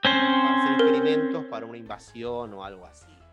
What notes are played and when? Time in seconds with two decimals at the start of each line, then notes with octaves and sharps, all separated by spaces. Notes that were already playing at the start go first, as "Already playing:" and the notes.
0.05 C4 C#4 C5
0.79 A#4